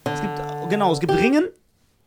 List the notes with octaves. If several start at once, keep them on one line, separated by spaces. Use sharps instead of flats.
D3
G4